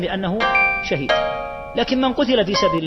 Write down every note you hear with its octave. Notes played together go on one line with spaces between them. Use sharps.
A#3 C4 G4
D7
A#3 C#4 D#5
C#5 C6